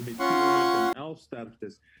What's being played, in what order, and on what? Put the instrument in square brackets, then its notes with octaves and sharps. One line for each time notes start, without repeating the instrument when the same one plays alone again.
[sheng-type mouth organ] C#4 F4 F#5 C6 C#6